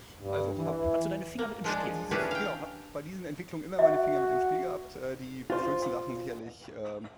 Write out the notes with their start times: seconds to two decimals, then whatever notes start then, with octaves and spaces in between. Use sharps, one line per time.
0.21 G2
0.58 E3
1.39 A#3
1.64 F3 G#3 D4
2.11 E3 C#4 D4 G4 B4
2.31 F5 G5
3.79 F#4 E5
5.50 F4 C5